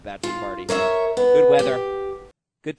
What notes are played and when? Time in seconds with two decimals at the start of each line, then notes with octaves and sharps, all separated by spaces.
0.23 F4
0.69 A#4 C#5 D5 E5
1.17 B3
1.59 G4